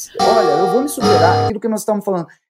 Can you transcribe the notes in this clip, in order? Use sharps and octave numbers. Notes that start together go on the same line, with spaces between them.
A#3 F#4 G4
C#2 G#2 A#3 B3 G#4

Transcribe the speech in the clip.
olha, eu vou me superar. Aquilo que nós estamos falando.